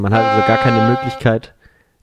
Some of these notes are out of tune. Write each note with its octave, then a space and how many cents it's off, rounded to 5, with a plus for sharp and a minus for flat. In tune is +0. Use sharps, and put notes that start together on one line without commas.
C4 +25